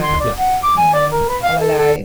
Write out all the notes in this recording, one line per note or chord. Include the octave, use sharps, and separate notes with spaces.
C6
D5
F#5
D6
G#5
D5
A#4
B4
F5
A4
A4